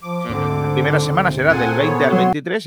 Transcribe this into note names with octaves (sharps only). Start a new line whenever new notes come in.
F3 D6
D2 G#2 D3 C4
A#2 C4 G#4 A4 F#5 G#5
B3 C#5
F#3 C6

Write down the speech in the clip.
La primera semana será del 20 al 23.